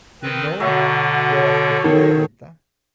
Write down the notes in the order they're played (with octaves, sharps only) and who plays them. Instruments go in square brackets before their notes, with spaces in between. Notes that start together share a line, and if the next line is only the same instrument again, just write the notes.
[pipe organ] D#3 C4 B4
[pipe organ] B2 D3 [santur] F#3 E5
[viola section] A4 C#5
[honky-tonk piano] D#3